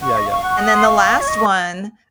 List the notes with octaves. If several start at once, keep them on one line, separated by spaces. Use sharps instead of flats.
F#5 C#6
F5
D#5
F5 C#6
F#5
D#6
C6
F5 C#6
C#5
D#5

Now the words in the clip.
Yeah, yeah. And then the last one,